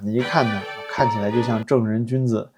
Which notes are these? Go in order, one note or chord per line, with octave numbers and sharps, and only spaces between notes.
B4 D5 G5
A4 D5
A#5
D4 G#4 B4